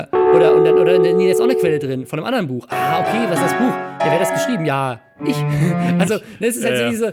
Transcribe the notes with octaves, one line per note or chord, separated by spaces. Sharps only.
F#4 A4
G#2 F#3 A3 F#4 F#5
D#3 F4 G4 C#5 E5
C#3 F#3 A3 C#4 F#4 C#5
F#3 D5 E5 G#5 A#5
C#4
D3
F3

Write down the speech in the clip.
Äh, oder, und dann, oder, nee, da ist auch eine Quelle drin von einem anderen Buch. Ah, okay, was ist das Buch? Ja, wer hat das geschrieben? Ja, ich. also, das ist halt Ja, so ja.